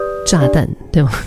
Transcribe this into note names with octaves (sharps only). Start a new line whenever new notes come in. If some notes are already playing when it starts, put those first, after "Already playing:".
Already playing: G4 B4 D5 D#6 G6
D4 G4 D5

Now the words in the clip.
炸弹，对吗？